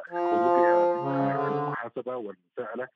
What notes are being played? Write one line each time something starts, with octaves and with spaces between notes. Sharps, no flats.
F3
C#3
D3